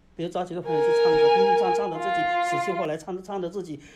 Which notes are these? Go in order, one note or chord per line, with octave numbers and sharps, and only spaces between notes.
A#4 G#5
F4